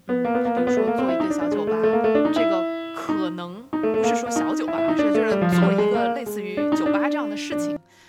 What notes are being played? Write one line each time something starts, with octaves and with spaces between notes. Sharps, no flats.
B3
A#3
B3
A#3
B3
B3
A3
A#3
C4
E4
D#4
D4
D4
G#3
A3
A3
A#3
A3
D4
D#4
E4
D#4
D#4
A3
A3
A#3
A#3
D#4
E4
E4
D#4
D4
A3
G3
F3
F3
G3
G#3
A#3
G#3
D4
D#4
D4
D4